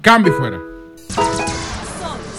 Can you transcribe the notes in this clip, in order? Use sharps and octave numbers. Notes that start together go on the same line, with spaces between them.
E4 G#4 B4
E4 G#4 B4 A#5
G#5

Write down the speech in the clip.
Cambio fuera. Sol